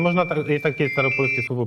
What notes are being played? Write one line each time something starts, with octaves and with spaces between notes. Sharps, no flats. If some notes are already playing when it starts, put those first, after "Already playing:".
Already playing: D7
C7
D7
E7
D7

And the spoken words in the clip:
można, jest takie staropolskie słowo